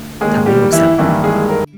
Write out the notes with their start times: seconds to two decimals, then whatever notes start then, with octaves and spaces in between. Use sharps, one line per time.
0.21 D#2 D#3 G#3 A#3 G#4
0.46 G3 G4
0.72 E3 E4
0.98 G2 D#3 E3 A#3 E4
1.23 G#3 G#4
1.49 A#4